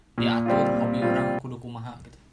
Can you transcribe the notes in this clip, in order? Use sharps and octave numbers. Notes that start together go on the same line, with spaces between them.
A#2
G3 C4 F4
A#2
G3 C4 F4